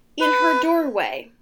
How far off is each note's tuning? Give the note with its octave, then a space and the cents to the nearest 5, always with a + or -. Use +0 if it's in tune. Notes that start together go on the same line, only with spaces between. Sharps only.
B4 +20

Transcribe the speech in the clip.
in her doorway.